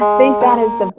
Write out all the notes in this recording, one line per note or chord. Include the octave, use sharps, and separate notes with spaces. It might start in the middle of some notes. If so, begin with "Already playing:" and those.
Already playing: G#3
A#3